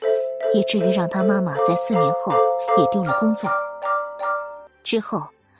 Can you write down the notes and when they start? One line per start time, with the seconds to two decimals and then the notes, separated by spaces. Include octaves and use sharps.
0.02 A4 C5 E5
0.41 A4 C5 E5
0.78 A4 C5 E5
1.16 A4 C5 E5
1.55 A4 C5 F5 A#5 D6
1.93 A4 C5 F5 A#5 D6
2.30 A4 C5 F5 A#5 D6
2.68 A4 C5 F5 A#5 D6
3.06 D5 G5 A#5 D6 F6
3.44 D5 G5 A#5 D6 F6
3.82 D5 G5 A#5 D6 F6
4.19 D5 G5 A#5 D6 F6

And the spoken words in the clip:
以至于让他妈妈在四年后。也丢了工作。之后，